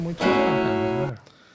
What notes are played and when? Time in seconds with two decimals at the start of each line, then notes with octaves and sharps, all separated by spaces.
0.20 A2 F#3 C#4 E4